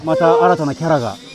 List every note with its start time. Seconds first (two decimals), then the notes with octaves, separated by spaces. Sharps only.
0.08 C5
0.23 A#4